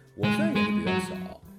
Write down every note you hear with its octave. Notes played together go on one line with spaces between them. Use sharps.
G#3
G#3
F#3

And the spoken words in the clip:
我虽然眼睛比较小，